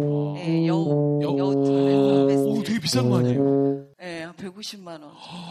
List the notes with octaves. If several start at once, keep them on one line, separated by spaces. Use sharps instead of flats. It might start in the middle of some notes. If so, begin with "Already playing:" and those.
Already playing: D3
E3
D3
C#3
B2
C#3